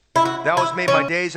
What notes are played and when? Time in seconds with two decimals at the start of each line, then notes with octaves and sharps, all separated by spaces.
0.16 E4
0.25 F#4
0.57 E4
0.88 C#4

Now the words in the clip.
thou hast made my days